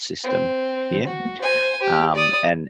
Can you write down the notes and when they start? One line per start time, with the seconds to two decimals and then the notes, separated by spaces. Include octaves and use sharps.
0.24 C4
1.07 F#4
1.41 C5 G#5
1.82 G4
2.15 D5 D#6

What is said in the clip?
system here, um, and